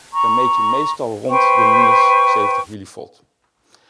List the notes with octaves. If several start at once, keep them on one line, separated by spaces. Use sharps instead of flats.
A#5 C#6
B4 C5 G5 C#6